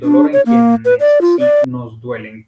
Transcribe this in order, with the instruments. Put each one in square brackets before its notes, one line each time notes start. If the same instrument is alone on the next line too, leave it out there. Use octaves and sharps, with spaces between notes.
[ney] D4
C#5
A#3
B4
D5
F4
D5